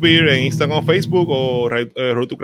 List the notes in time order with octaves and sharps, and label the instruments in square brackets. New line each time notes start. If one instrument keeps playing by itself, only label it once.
[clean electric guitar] D2 G2 A#2 D#3 E3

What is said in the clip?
Beer en Instagram o Facebook o uh,